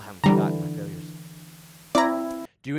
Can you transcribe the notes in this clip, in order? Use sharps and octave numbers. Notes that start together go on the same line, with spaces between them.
D3 E3 G3 A#5
C4 E4 D5 A#5